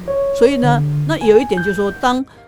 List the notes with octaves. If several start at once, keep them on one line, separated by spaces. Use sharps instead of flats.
C#5
D3
G#5
G6